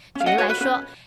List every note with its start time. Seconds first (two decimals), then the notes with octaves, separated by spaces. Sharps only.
0.15 C#4 F5
0.26 D#5 F#5
0.38 F#4 B4 C#5
0.50 B4
0.60 C#4 B4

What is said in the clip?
举例来说。